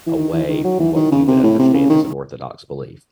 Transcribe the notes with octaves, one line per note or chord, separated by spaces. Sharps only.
E3
D#3
E3
D#3
F#3
E3
D#3
C#3
C3
A2
C3
C#3
D#3